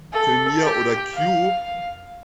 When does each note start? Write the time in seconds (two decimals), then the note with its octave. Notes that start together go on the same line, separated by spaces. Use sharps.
0.12 A4
0.63 G4
1.14 F5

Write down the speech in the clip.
trainiere oder cue,